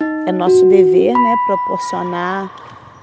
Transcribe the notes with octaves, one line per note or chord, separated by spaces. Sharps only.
D#4
F#4
B5